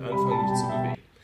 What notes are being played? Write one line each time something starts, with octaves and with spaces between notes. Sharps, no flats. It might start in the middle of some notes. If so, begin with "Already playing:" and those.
Already playing: C3
G3 B5
B5
G3 A5
B2 G5
B2 E5